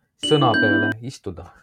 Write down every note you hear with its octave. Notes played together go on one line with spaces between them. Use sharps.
D4 F#4 F#7
C#4 E4
B3 D4 G6
C#4 E4